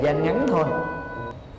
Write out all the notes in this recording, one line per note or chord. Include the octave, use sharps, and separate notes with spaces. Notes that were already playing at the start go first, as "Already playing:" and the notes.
G#4
E2 D#3 A#4
B4
A#4
B4
E2 D#3 B4
A#2